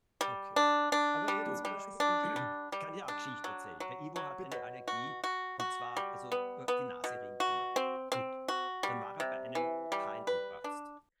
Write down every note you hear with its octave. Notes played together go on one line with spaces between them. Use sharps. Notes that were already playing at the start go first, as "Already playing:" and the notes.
G3
D4
D4
G3
G3
D4
G3
G3
D4
F#3
F#3
F#3
B2
F#4
F#4
F#4
G3
B3
B3
B2
F#4
C4
C4
F#4
G3
C3
E3
G3
B4
D4